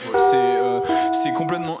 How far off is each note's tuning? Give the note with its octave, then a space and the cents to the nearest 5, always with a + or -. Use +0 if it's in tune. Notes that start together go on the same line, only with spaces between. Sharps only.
G4 +0 A#4 +45 F#5 +0
E4 -5 F#5 -15